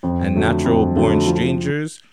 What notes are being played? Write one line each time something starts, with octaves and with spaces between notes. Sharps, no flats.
F2
D3 F#3 A3
F2
D3 F#3 A3
F3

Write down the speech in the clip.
and Natural Born Strangers,